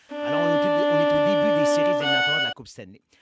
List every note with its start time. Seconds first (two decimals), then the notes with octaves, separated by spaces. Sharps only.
0.16 D4
2.03 F#5